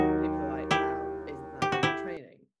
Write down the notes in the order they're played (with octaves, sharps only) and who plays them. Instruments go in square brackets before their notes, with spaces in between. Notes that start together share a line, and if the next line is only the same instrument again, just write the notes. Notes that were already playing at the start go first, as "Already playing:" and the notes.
Already playing: [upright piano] D#2 D#3 F#3 [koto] D#4 F#4
[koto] E4 G4
G4
F#4
E4 G4